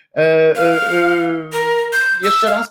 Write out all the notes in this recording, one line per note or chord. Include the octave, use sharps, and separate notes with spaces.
F5
A#4
G6
E6
F5